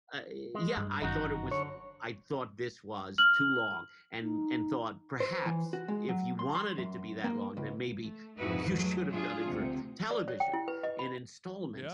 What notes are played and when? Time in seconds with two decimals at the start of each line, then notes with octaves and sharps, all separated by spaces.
0.55 G#3
0.77 G2
1.02 G1 F#2 D#3 D#4 F#4
1.51 D3 C#5
3.18 F6 F#7
4.21 D#4
5.20 C5
5.46 E3
5.73 F#4
5.88 G#3
6.09 F#3
6.39 C6
6.55 C6
6.78 F#2
7.24 A#3
7.57 C#2
8.01 A3
8.38 F2 G#2 D#4 E4 F#4 B4
8.72 F#3 G#3 A3
9.11 D4 F4 G#4
9.48 D2 C3
10.11 D5
10.28 C#5
10.40 G5
10.54 E4
10.68 B4
10.83 D#5
10.99 B5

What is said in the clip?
Uh, yeah, I thought it was. I thought this was too long, and and thought perhaps if you wanted it to be that long, then maybe you should have done it for television in installments